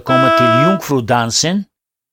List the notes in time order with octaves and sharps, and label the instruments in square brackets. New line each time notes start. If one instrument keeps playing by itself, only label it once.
[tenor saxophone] E4